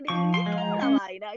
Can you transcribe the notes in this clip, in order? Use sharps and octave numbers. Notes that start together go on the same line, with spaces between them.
F3 C#6
C6
G#3
A#5
C#4 C6